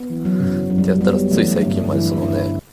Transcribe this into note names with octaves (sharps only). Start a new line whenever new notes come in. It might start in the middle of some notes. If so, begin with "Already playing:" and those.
Already playing: B3
E3
F#3
F#1
F#2 F#3
G3
F#3
G3 B3
E3 A3
G1 D4
E3 E4
G1 E4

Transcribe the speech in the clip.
ってやったらつい最近までそのね、